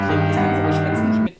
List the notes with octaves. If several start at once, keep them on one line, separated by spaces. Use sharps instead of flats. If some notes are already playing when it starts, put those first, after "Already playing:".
Already playing: G2
D#3
G2 F#5
D#3
A2